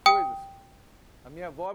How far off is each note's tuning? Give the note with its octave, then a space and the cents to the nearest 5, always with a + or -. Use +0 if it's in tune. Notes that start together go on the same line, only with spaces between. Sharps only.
G5 +0 D#6 +15